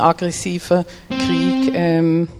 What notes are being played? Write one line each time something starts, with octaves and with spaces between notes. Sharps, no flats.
C4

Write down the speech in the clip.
aggressiver Krieg, ähm,